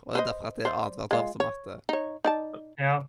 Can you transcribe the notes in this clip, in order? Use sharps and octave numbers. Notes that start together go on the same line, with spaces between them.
B4 C5 D#5
C5 D5
G#3 F4
C#5
D#4 C#5
D#4 D5 A5